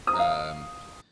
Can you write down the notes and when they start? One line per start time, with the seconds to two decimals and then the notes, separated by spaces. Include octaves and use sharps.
0.07 D#6
0.13 A#5
0.19 F5